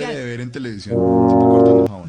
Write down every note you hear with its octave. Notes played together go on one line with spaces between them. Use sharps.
F#2 A#2